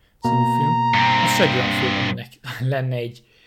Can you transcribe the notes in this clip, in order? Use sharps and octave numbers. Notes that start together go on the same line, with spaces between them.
B2 A#3 A#5
G2 C4